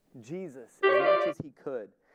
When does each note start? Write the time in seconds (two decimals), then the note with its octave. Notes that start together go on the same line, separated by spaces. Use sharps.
0.83 G4
0.89 C#5
0.94 D5
1.00 F4
1.05 D5